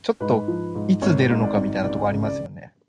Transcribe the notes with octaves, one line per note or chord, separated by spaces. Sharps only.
G#2 B4
F3
G#2
G#1 C#5
G#2
D5
G#1
C#2 D5
C#3
D5